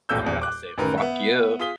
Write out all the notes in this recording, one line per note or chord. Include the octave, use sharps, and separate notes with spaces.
D#1 B1 E2 A2 E6 G6
D#1 A#1 E2
D6 F#6
A1 F#2 D#3 A#4 B4 B5
B3 E5
F4 G#4 D#6 B6 G7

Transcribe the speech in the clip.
I'm gonna say fuck you,